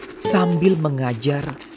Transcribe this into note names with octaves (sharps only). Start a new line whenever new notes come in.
A4
C#5
G#4